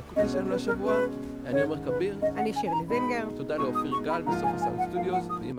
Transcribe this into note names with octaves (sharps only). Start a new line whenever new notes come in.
B2 G#3 C#4 D#5
C#5
B4
A#4
B2 G#3 C#4 B4
G#2 D#3 G#3 C#4 C#5
B4
G#2 D#3 G#3 C#4 D#5
F#5
G#5
G#5
A#5
B2 G#3 D#4 G#4 B5
B2 G#3 D#4 G#4 C#6
D#6
C#6
B5
G#2 F3 A#3 F4 A#5
G#5
G#5
F#5
G#2 F3 A#3 F4 F5
F#5
D#6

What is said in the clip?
cookies שלנו לשבוע. אני עומר כביר, אני שירלי זינגר, תודה לאופיר גל מסוף הסאונד סטודיוס, ואם